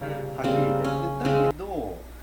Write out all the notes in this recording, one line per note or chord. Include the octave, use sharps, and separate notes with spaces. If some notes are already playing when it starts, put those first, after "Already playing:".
Already playing: C#3 G3 A#3 C#4
C#3 G3 A#3 C4
C#4
C#3 G#3 C4